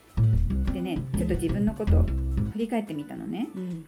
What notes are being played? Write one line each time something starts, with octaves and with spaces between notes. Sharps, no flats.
A2
D#1
C2
C4
C3
C#2
C3
C3
C#3
E1
C2
G#1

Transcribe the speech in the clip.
でねちょっと自分のこと振り返ってみたのね、うん。